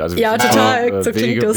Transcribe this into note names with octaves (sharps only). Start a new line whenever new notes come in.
B2
A2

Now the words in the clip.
Also wir Ja, sind total, Schon, äh, so Wege, das.